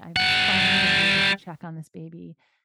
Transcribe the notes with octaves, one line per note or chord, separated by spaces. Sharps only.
G3 F#5